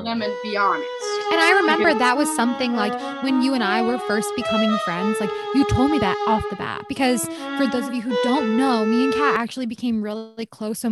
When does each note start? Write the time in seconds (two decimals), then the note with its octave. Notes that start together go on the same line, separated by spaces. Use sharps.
0.18 B4
0.60 B4
1.03 G#4
1.88 A4
2.16 D#4
2.44 C#4
2.73 B3
3.01 C#4
3.29 D#4
3.58 F#4
4.00 G#4
4.42 E5
4.71 D#5
4.99 A4
5.28 G#4
6.96 E4
7.39 C#4
8.10 B4
8.38 A4